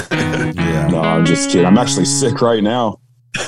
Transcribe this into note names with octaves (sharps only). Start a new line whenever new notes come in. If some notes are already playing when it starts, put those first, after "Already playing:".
D#3 B3
D2 E3
G#3
C#4
C#3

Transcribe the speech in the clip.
Yeah, No, I'm just kidding. I'm actually sick right now.